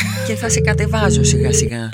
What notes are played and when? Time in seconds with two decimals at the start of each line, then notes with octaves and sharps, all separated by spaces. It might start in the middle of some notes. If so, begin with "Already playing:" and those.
Already playing: G#2 F3 G#3
0.17 C5
0.44 E2 C#3 E3 A4
1.01 E2 C#3 F3 A3 G#4
1.16 G#4
1.30 G#4
1.39 A4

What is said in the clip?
και θα σε κατεβάζω σιγά σιγά.